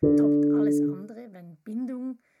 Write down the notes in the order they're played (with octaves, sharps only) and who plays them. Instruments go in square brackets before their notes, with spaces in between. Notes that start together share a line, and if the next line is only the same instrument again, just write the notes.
[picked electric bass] D3